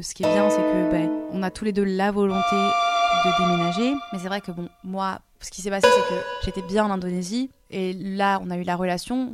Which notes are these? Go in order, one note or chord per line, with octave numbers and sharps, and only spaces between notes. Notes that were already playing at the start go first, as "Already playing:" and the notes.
A3 D#4 B4
F5 D6
B4 C#5 B5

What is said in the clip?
Ce qui est bien, c'est que ben, on a tous les deux la volonté de déménager. Mais c'est vrai que bon, moi, ce qui s'est passé, c'est que j'étais bien en Indonésie. Et là, on a eu la relation.